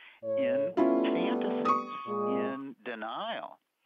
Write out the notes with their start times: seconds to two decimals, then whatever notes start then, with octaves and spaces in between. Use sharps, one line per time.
0.23 A2 C#5
0.77 G3 A3 B3 C#4 E4 F4
1.65 C#6 D#6
2.06 A#2 G#3